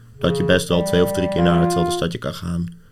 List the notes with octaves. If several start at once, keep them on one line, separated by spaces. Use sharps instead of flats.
C#3
G3
F4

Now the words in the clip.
dat je best wel twee of drie keer naar hetzelfde stadje kan gaan